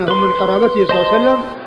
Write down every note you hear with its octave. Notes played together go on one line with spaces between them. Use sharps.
B4 C6
C5 D#5 A5 C6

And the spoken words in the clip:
هم من قرابته صلى الله عليه وسلم